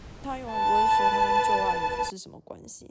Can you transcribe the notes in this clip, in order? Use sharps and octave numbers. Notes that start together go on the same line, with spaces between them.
B4 A5